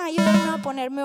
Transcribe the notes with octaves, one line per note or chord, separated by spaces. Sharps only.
G3
G#3
G3